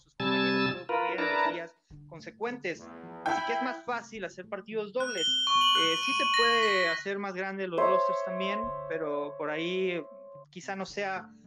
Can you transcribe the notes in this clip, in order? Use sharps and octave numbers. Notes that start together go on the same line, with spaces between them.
C3 G3 G#5 A5 E6 A6
F4 A#4 B4
D4 E4 A#4 B4 A5 A#5
E2
E4 G5
F#6
G7
C#6
F#7
F#6
D#7
A#6
B6
C5 C#5 E5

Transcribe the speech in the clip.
sus compañeros, puede ocurrir en los días consecuentes. Así que es más fácil hacer partidos dobles. Eh, sí se puede hacer más grandes los rosters también, pero por ahí quizá no sea,